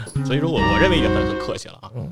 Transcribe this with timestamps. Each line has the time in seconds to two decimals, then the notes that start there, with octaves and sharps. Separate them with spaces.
0.15 C#3 C4
0.57 A#1 F2 G3 D#4 D5 A#5
0.95 F#4 C5